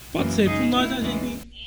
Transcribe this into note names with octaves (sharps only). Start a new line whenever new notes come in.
F#2 E3 A#3
F#2 C#3 G#3 D#4 G#4
B2 A#3 E4
E2 C#3 E3 G#3 B3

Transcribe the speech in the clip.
Pode ser, por nós a gente